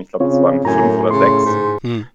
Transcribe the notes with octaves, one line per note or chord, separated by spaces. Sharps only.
C#3 C4 F4 C#5
F#2 A2 G#5 A#5
C#3 C6
G#2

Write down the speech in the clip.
Ich glaube, das waren fünf oder sechs, hm.